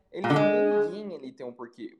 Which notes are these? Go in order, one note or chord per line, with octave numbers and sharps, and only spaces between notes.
A#2
D3
G#3